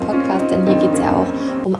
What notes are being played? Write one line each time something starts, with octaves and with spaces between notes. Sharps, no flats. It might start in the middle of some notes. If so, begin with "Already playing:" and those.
Already playing: A#3 C4 C#4 D#4 F4
C#4 F4
C4 D#4
G2 D#3 C4 D#4
A#3 C#4
C4
C#4
C4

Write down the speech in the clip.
Podcast, denn hier geht es ja auch um